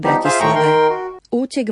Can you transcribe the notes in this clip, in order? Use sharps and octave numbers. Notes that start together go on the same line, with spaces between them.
F3 G3 B3 D#4 G4
F4 G#4 C5 E5 F5
D#2 A2 A3 G5 A#5 C#6
D#3 A#4 G5 C6
F#4